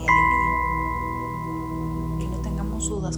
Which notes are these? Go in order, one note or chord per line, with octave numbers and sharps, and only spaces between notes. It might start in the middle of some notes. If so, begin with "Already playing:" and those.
B5 C6 B6 C7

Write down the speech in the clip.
y alegría. Que no tengamos dudas,